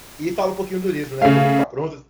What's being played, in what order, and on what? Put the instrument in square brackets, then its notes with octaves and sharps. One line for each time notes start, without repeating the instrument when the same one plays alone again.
[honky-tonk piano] C#3 A3 [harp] F5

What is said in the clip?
e fala um pouquinho do livro, né? Quando ficar pronto.